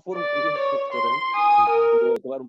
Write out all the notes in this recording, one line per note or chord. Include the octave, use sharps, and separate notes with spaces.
D5
C#5
C6
G#5 D#6
A#4